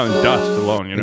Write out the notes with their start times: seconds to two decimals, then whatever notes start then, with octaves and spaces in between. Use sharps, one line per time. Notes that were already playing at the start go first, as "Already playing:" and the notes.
0.06 D4
0.09 F#3
0.11 F#4
0.14 G#3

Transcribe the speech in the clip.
Oh, and dust alone, you know.